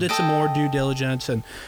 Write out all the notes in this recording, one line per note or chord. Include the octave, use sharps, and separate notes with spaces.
A4 D#5 G5